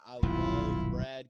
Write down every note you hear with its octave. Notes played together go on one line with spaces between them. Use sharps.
D#1 B1 F#2 E4 F4